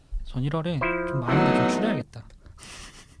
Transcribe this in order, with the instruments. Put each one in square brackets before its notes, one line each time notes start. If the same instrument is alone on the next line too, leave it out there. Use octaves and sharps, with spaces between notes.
[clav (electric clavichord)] F3 E4 C5
[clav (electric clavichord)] A2 C3 E3 [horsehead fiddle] F#3 A3 [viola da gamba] B3 D#4